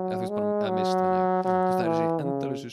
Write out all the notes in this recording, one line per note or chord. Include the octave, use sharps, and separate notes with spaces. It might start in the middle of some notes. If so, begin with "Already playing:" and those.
Already playing: F#3
G#3
F#3
F#3
E3
C#3